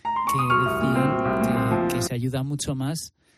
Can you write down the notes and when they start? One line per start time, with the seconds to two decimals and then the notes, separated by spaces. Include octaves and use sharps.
0.05 A#5
0.16 C6
0.27 C#6
0.38 D#6
0.50 F#3 C#6 F6
0.65 C2
0.80 A#2
0.95 C4
1.11 F#3
1.25 C2
1.40 A#2
1.55 C4
1.71 F3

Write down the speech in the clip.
que decían que, que se ayuda mucho más